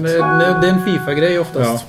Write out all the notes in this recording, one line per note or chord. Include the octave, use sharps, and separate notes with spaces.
F#4 F#5 G#5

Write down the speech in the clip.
Men det, det är en Fifa-grej oftast.